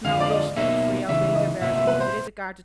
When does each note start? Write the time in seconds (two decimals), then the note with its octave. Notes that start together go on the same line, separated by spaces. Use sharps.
0.05 F2 D3 F3 G#3 F5
0.20 D5
0.30 D#5
0.56 B2 F#3 A#3 D#4 E5
1.09 C#2 C#3 E3 E5
1.35 D#5
1.61 C2 A#2 G3 B3 E5
1.74 E5
1.87 B4
2.00 C5